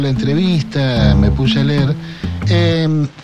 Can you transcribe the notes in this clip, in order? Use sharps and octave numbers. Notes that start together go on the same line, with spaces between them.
A3
C#2
A3
E3
F2
G#2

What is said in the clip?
la entrevista, me puse a leer, eh,